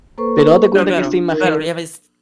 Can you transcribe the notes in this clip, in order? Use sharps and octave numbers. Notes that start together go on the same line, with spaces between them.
A#3 A4 B4 C5 C#6
D4 F4
D#4 A#4